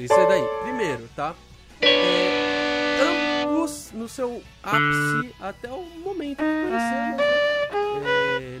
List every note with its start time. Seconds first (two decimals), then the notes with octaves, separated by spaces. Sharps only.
0.10 A4 C#5 D5 A5 C6
1.83 B3 D4 B4 C#5 D5
4.72 D3
6.38 D#4
6.72 A#3
7.18 D5
7.72 G#4
8.05 B4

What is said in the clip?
isso é daí. Primeiro, tá? É, ambos no seu ápice até o momento que conhecemos, né? É,